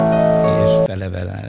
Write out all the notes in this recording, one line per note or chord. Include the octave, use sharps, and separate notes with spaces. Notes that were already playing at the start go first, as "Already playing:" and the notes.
Already playing: A1 A2 E3 A3 F#5
D#5
C#5